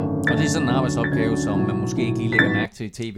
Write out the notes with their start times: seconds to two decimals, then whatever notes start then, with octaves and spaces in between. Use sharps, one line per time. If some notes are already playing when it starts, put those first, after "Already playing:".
Already playing: G#1 F#2 D3 A3 C#4
0.27 G#1 F#2 D3 A3 C#4 A6
0.70 D2 D3 F#3 C#4
1.04 A6
1.12 D2 D3 F#3 C#4 G#6
1.55 B1 A2 F#3
1.96 B1 A2 F#3
2.32 B6
2.39 A1 G#2 F#3 B3 A6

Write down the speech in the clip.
og ja. det er sådan en arbejdsopgave, som man måske ikke lige lægger mærke til i tv,